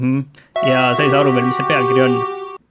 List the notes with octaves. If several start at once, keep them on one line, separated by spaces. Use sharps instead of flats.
F#4 E5
G4